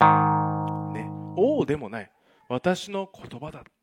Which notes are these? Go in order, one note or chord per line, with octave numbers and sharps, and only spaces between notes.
G#2 D#3